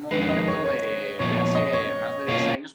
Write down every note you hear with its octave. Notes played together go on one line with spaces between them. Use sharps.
F2 D#3 G#3 B4
D#5
C#5
C#5
A#2 F3 B3 C#5
C#5
D#5
C#5
B2 A#3 C#4 F4 C#5